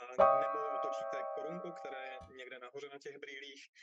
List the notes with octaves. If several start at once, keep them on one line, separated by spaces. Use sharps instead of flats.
C#5 D#5 E5 G5 C#6 D#6